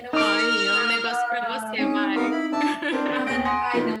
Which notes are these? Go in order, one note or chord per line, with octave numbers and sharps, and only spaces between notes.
D#4 A#4 D6 F6
C4 C#4 D#4
B3 A#4 F5 D6
E4 B5
D4 E5 A5 E6
C4 D4 A#4 C5 D5
D#2 B3 G#4 A#6 D7
F#5 G#5 C6 D#6 A#6
A#2 D#3 E3 A#3